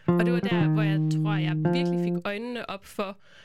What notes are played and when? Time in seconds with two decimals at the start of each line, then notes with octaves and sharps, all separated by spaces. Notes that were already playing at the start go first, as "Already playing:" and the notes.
0.08 F3
0.43 G3
0.51 F3
0.60 D#3
1.65 F3